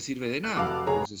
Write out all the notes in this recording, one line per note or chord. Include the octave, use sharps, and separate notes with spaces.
F#6
F1 F#4 F5 A5 D6 E6
F1 G#4 C#5 A#5